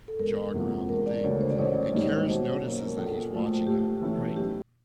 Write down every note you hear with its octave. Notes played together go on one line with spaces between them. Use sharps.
A4
E1 A#4
E2 C3 F3 A#3
E1 A#4
D5
D2 C#3 C#5
C5
D5
A1 C#5
D5
D5
G#2 D#3 G3 C#5
C5
B2 C5
C#5
F#3 A#3 A#4
A#4
A#1 A4
A2 F3 A3
A2 G4
E3 A3 C#4 E4
B1 G4